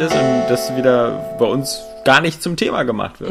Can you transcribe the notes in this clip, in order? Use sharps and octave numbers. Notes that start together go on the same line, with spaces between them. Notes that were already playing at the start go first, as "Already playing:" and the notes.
A3 C4 F#4